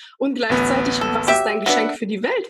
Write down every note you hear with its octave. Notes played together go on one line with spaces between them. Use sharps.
A1 D2 B3
A4
F#3 G4 E5
F#3 B3 D4 E5 F#5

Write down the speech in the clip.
Und gleichzeitig, was ist dein Geschenk für die Welt?